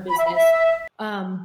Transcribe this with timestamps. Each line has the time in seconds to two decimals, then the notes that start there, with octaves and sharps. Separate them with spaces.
0.10 B5
0.18 E5
0.26 B5
0.33 E5